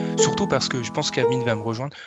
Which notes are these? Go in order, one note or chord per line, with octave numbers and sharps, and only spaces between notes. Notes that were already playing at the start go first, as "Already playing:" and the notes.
Already playing: E3 G#3 B3
A4
A#4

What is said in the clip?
surtout parce que je pense qu'Avin va me rejoindre.